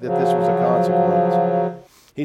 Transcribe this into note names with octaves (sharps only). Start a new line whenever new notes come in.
C#3 F3 F#3